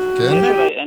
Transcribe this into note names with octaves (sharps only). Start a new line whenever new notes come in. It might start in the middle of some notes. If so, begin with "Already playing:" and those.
Already playing: F#4
G4